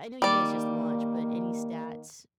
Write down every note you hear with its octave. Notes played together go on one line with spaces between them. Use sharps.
D#3 G3 A#3 D5